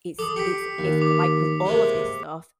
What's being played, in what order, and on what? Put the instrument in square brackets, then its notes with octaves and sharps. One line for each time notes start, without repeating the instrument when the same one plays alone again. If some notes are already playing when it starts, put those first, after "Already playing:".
[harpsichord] A4 [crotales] D6 D#6
[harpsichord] G4 [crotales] B6 C#7
[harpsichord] D#2
[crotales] D6
[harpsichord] C3 G#3 A#3